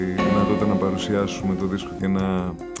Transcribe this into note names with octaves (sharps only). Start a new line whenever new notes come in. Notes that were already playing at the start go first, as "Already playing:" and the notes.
F2 A3 F#4 C#5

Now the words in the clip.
δυνατότητα να παρουσιάσουμε το δίσκο και να